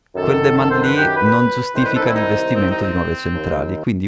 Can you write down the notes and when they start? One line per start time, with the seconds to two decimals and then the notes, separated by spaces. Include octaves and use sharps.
0.15 F#2 D#3 A4
0.56 A4
0.69 C5
0.82 B4
0.96 G4
1.16 B4
1.75 C2 C3 D#3 C5
1.85 B4
1.95 A4
2.00 D#4
2.04 E4
2.15 D#4
2.55 C4
2.68 D#4
2.82 C4
3.34 D#2 D#3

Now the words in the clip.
quel demand lì non giustifica l'investimento di nuove centrali. Quindi